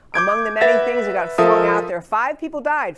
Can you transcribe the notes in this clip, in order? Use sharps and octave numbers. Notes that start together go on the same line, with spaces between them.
D6 G6 G#6 D7
B4 E5 F#5 A6 A#6
F3 A4 A#4 E5 F5 D#6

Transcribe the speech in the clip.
Among the many things that got flung out there, five people died.